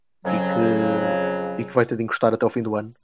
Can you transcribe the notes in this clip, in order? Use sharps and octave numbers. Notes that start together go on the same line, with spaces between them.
F2 C#3 F#3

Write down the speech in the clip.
e que, e que vai ter de encostar até o fim do ano.